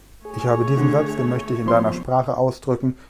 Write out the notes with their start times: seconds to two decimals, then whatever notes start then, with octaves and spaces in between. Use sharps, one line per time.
0.25 A3 G#4 C#5
0.77 D3
1.66 B2 F3 C4 C6